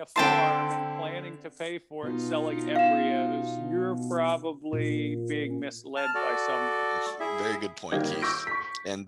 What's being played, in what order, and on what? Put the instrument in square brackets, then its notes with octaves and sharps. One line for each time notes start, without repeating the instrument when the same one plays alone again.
[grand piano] D3 C4 E4 [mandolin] G5 A5 C6
[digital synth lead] B2 [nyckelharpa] D#4 F4
[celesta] F5 E7
[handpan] A#2
[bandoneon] A5 F6
F#4 A4 D5
E4 G#4 E5
[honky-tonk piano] G1 D#3 A#3 G4 D#5 G#6
C#6 D6 E6 G6 A#6 D7
C#6 B6